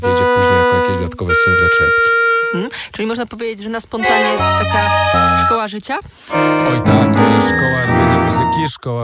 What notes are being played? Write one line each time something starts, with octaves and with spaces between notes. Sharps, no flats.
B3
A#4
F#4 G#4 C5 B6
F#2 D#5 A#5 E6
G#5 A#5
F2 E6
D#3 D#4 F4 C5 D5
G#2 D#3 A3 C#4 E4
A3 B3 C4 D4 G#4 A#4
E2 G#6 A#6
F2 A#2 E3 D#4 G4
A#5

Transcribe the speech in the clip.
wyjdzie później jako jakieś dodatkowe single czy epki. Mhm. Czyli można powiedzieć, że na spontanie to taka szkoła życia? Oj tak, y, szkoła robienia muzyki, szkoła